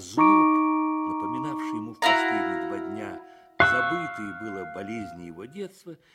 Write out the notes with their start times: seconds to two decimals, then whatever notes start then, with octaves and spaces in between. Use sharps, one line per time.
0.17 D#4 A#5 C#6 D6 D7
2.02 E4 F#4 F5 A#5
3.60 F5 C#6 E6 F#6